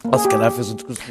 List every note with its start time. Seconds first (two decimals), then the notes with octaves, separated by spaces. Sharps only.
0.05 A#3
0.15 G#4
0.25 G4